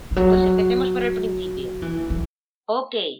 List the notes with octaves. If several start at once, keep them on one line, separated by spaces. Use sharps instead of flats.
E3
F#3
E3
E3